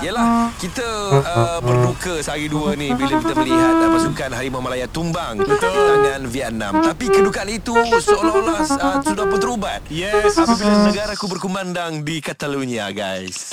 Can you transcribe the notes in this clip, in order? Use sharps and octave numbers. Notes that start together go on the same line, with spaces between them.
A#3
C#3
A#2
B2
D#3
G3
B3
C#4
D#4
E4
D#4
E4
G4
G#4
A#4
G#4
D#4
E4
G4
A#4
A#4
G#4
E4
G4
E4
D#4
C#4
C#4
C#4
D#4
G4
G#4
G#4
E4
A#3
G#3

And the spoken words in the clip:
Yalah, kita uh, berduka sehari dua ni bila kita melihat uh, pasukan Harimau Malaya tumbang Betul. di tangan Vietnam. Tapi kedukaan itu seolah-olah uh, sudah pun terubat. Yes. Apabila negaraku berkumandang di Catalonia, guys.